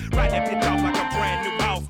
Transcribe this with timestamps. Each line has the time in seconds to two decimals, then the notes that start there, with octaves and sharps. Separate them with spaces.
0.13 A#3 D5
0.25 D#5
0.32 A3 F5
0.53 F5
0.59 D4
0.73 G5
0.87 C4 A#5
0.94 A5
1.14 A#3 A5
1.41 A3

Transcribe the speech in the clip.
Ride that bitch off like a brand new house.